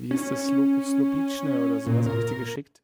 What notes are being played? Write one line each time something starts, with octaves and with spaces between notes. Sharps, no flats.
C#4
A#2
A#4